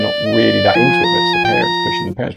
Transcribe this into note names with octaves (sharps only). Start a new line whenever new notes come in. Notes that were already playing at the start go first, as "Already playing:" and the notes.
Already playing: D5
D#5
D5
F3 G#5
A#5
G#5
G5
G#5
A#5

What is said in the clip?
not really that into it, but it's the parents pushing the parents